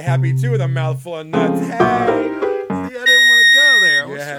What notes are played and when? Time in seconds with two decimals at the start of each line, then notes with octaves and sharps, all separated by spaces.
0.07 C3
1.33 C#3 F3 G#3 A3 C4
1.80 B1 A#2 F#4 E5 D6 G6
2.07 D#4 E4 G4 A#4 C5
2.42 G4 G#4 B4
2.70 F#2
3.06 A#6